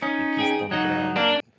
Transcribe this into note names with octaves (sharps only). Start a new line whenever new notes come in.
C#4 D#4
E2 G#4 G5
C#2 F#3 D#4 D#5 F#5
A#3 D4